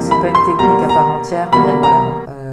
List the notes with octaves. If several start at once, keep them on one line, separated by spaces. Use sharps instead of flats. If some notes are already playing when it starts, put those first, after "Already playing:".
Already playing: F2 C3 E3 G3 A#3
B5
C6
B2 G3 A#3 A#5
A#5
B2 G3 A#3 B5
A#5